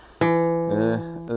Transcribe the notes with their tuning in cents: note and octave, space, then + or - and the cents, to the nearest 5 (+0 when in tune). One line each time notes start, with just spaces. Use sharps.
E3 +25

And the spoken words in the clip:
E, e,